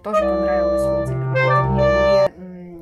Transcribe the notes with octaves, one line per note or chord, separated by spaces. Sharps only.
D#5
C2 D5
C2
C3
C3
C3 C5
D5
C2
D5
C3